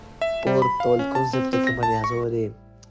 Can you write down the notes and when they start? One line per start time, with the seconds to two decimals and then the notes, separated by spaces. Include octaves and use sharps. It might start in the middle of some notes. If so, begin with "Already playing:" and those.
0.21 E5
0.47 G3
0.62 B5
0.80 F5
0.99 C#4
1.15 A5
1.33 C4
1.53 C4
1.67 A#6
1.83 A5
2.04 C#6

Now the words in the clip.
por todo el concepto que maneja sobre